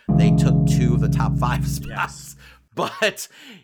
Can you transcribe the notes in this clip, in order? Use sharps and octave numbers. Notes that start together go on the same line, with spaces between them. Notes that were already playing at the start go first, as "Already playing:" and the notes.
B1 C#3 E3 G#3